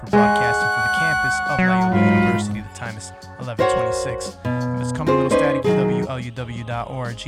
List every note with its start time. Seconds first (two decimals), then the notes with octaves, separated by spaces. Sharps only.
0.13 G#3 F#5 C#6 F#6
1.59 F#3
1.91 G#2 F4 B5
3.59 F#4 A#4 C5 C#5 E5 F#5
4.45 B2
5.07 C4 F4 G#4 C5
5.31 C#4 D#4 B4 C5 D5
5.64 D#3 F#3 G#4